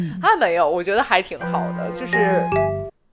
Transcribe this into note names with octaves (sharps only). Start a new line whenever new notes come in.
F3 B4 G5
G3 F#4 G#4 G#5 A#6
G1 G4 E5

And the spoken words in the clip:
他没有，我觉得还挺好的，就是